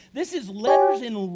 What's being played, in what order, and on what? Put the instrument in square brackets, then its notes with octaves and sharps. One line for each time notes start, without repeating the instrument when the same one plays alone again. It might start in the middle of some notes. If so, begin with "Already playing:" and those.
[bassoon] G4 [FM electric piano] C#5 G#5